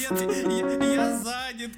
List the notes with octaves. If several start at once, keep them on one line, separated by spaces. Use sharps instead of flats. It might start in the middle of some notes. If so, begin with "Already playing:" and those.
F#3
C#4
F#3
C#4
C#4
A#3